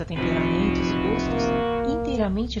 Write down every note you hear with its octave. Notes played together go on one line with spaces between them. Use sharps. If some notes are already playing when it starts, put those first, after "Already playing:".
C3 F3 F#4 B4
A#3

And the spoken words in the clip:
a temperamentos e gostos, inteiramente